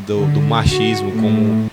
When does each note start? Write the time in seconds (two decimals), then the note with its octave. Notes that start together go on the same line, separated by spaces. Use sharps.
0.14 D3
0.69 F#4
1.10 A2